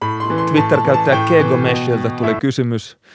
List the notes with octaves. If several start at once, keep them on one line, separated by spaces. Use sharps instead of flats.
A2 B5
C6
E3
C6
A2 A5
A5
E3
A5
A2 G5
E3
B2
A2 E5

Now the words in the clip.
Twitter-käyttäjä Kego Meshiltä tuli kysymys,